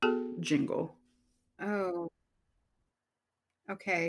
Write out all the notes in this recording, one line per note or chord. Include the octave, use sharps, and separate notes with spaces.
B3 F#4 G#4 A4 A5